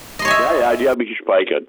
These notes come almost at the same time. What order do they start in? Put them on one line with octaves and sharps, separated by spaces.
D#5 C6 C#5 G#5 E5